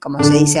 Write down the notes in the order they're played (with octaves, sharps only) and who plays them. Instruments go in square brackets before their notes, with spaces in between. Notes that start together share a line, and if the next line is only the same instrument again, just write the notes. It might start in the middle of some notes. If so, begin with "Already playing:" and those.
[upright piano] D3 [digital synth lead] D4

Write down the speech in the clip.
como se dice